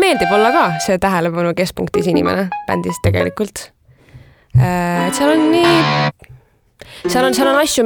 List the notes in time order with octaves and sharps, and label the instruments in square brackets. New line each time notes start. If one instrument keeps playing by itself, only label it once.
[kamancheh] F5 G5
[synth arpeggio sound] G#4
D4
D6
G#5
B5
B5
G2
C#5
[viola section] D3 C4 B5
[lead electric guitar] D2
[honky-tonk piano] F3
F#4
E4
D5